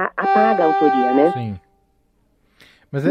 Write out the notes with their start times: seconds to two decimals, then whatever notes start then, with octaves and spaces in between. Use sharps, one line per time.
0.23 G4
0.59 G4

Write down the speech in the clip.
apaga a autoria, né? Sim. É...